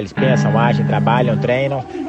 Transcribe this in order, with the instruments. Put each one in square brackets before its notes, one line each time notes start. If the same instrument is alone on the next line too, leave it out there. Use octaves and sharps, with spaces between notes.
[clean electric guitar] D3 G3 G#3 G4